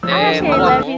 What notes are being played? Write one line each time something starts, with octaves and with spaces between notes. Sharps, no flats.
F3 E6
D3
D#2
E6
A3 F6
E6